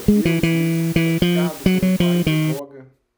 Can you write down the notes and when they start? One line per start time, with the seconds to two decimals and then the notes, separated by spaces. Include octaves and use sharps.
0.08 G#3
0.25 E3
0.43 E3
0.96 E3
1.22 F3
1.66 F#3
1.82 F#3
2.00 F3
2.26 D#3